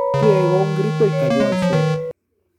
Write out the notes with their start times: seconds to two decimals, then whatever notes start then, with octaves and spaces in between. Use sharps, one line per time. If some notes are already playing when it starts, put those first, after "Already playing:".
Already playing: B4 C#5 A#5 B5
0.14 C#3
0.23 D#3
1.13 C#5
1.30 A#3
1.40 G#3
1.52 F#3
1.62 F3
1.73 D#3 B4